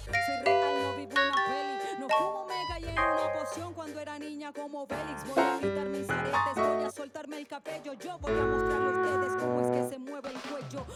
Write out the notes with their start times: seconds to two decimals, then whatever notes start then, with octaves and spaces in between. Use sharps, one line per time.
0.13 F5 A#6 D7
0.46 G4 B4 E5 F5
1.16 C#5 C#6 F#6 A#6
1.33 G4 C#6 A6
2.09 D#5 A5 C#6
2.50 B5
2.96 C5 C#5 D#5 G5 G#5 C6
4.91 D2
5.36 C#4 F4 A4 C5 F#5 A#5
5.63 G3
6.09 E1 G#4 F#6
6.33 G#5 A#5 C6 C#6 D#6 A6
6.56 A3 F#4 D#5 E5 C#6
8.27 A2 A3 F#4
9.40 B2